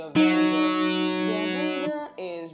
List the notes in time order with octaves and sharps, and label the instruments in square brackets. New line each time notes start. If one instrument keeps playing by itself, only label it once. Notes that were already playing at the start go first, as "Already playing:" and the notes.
[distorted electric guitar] F#3 [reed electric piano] D#4